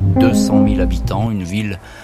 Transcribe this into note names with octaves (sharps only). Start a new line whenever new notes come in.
G2
C4
G#3
C4
A1
A#2